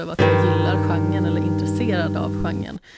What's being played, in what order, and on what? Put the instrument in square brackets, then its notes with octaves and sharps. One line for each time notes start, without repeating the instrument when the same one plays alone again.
[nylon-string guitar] G2 D#3 G3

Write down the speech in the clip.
av att jag gillar genren eller är intresserad av genren.